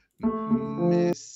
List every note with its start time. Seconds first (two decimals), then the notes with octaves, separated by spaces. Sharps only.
0.23 A3
0.51 A3
0.78 F3